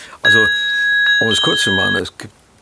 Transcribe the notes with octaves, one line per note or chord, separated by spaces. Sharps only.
G#6
G#6
G7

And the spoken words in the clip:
Also, um es kurz zu machen, es gibt